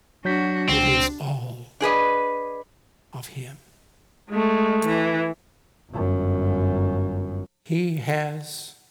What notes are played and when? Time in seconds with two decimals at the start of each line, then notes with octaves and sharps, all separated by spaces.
0.25 F#3 D4 F#4 G6 B6
0.69 C#2 C4 D4
1.80 D4 G#4 B4 D#5
4.30 G#3 A3
4.86 E3
5.91 G1 F#2